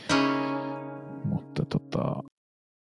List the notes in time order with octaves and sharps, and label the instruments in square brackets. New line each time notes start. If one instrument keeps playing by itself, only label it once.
[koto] C#3 A#3 E4 [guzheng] C#4 D#4